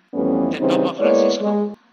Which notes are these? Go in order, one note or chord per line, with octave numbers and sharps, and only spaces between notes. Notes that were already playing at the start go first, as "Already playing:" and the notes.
F2 E3 G3 A3 B3 C#4
C#3 E3 G3 C4 D#4 C5
G#3 A#3 B3 E4 C#5 D5
G#3